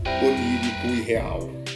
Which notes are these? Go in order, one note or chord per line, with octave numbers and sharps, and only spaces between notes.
G3 C4 E4 A#4 B4 G5